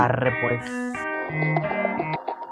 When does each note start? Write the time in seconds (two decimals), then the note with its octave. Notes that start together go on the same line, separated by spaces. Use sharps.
0.26 D#4 G4
0.60 B3
0.95 D#4 G4
1.29 D#3
1.63 G3 A#3 D4
1.98 D#3